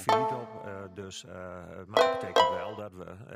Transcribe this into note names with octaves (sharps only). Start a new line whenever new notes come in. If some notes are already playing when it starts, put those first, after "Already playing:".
A3 A4
C4 B4 E5
C5 E5 B5